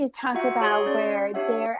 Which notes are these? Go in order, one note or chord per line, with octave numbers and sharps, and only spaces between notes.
A#5 G#6
F4 F#4 E5 F#5
G#4 C#5 E5 A#5 C6 D#6
C#4 D5
D4 G4 C#5 E5 F#5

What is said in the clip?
had talked about where they're